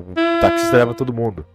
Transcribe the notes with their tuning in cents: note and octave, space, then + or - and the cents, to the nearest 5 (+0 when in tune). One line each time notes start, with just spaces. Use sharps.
E4 +40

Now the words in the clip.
O taxista leva todo mundo.